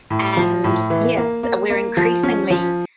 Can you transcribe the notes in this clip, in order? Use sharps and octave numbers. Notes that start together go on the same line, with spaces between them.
A2
F3
A2
E3
A#3
A#3
A#3
F3
C#4
F3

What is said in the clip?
And yes, we're increasingly